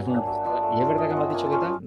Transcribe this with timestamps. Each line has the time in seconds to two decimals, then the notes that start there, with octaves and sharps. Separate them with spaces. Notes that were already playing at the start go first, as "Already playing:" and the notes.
Already playing: F#3 G#5
0.10 A#3 D4
0.27 F#3 E5
0.45 B3 D4 F4
0.63 A3
0.81 C#4 F4
0.98 A3 D#5
1.10 F#5
1.16 C4 F4
1.22 G#5
1.34 A#3 G#5
1.46 A5
1.52 C#4 F4